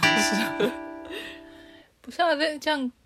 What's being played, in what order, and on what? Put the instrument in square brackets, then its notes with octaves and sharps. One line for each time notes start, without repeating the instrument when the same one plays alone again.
[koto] D4 E4 G4 D5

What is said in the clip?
是啊，不是啊，这这样。